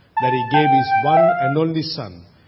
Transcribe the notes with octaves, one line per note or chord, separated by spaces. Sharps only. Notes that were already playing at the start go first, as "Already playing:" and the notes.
A5
G5
G5
E5
F5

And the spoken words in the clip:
that He gave His one and only Son,